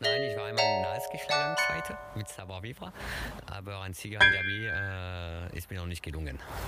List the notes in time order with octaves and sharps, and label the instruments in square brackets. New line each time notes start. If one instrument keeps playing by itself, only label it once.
[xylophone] G#4 D5 E5 A#6 G7
C#5 D5 E5 F#5 A5 A#5
D5 E5 F#5 A5 D6 F#6
B5 C6 F#6 A6 C#7
[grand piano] G6 G#6 C7 D7